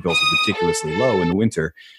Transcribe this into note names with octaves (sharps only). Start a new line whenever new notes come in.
D#6
A4
A4